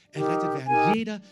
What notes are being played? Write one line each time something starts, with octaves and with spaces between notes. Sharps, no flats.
D#4 G4 A#4
D#4 G4 A#4 G#5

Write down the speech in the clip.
errettet werden. Jeder,